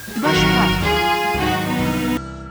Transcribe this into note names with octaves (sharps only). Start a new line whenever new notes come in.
F2 D#3 F#3 F#4 A#4
F4 G#4
G#2 D#3 F#3 D#4 F#4
B3 D#4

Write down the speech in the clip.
über Sprache.